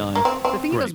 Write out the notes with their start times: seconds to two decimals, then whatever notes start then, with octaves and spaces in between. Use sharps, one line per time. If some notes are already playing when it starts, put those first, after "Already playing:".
0.15 A#3
0.25 C4
0.45 C4